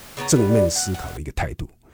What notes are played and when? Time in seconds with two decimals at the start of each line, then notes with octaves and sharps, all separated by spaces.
0.17 C#3 B3 C#5 A#5
0.32 G3 B3
0.76 F#5
0.94 F#5